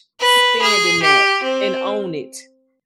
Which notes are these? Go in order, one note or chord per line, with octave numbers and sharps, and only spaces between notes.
B4
G#4
G4
C4